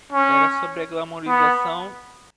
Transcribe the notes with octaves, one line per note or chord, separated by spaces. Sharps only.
C#4
B3